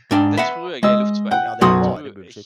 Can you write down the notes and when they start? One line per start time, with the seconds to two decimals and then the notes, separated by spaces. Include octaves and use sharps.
0.11 G#2 D4 G5
0.37 B4 E5 F#5
0.83 G#3 D#5 E6
1.31 F#5 G5
1.61 B1 F#2 F#4 C6 D#6